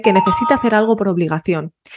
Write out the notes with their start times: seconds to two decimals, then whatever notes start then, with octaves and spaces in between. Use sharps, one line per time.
0.04 A5
0.15 A#5
0.26 D#6